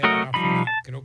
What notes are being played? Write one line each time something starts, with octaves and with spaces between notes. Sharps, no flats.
F#3 A3 F#4 A#4 D#5
F3 G3 D#4 B5
A5